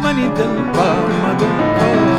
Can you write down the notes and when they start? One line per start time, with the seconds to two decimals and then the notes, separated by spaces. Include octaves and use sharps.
0.22 C#3 D4
0.40 E3 G3
0.57 B2 C#4
0.68 B3
0.73 G#3
0.79 A#3
0.91 D3 A3
1.08 F3 G#3
1.24 C3 B3
1.42 F3 G#3
1.59 A2 D#4
1.76 F#3
1.93 C3 E4